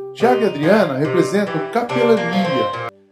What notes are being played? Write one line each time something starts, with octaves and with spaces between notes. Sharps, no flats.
C3 D#4
F3 G#3
C3
E3 G3
C3 D4
A#3
F3 A3
C4
A#2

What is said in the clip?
Tiago e Adriana representam capelania.